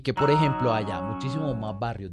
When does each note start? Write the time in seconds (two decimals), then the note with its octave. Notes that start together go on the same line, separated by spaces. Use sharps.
0.17 F#3 D#4 F#4 A#5 E6 F#6
0.82 C#4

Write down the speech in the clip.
que por ejemplo haya muchísimos más barrios